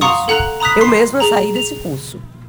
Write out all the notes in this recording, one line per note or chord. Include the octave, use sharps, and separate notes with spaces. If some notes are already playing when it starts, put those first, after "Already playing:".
F5 F#5 A#5 C6 C#6 D#6
A4 F#5 A#5 F#6 F#7
A#5 B5 D#6 F#6 B6
C6 C7
G#4 A#5
F7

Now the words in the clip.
curso. Eu mesma saí desse curso.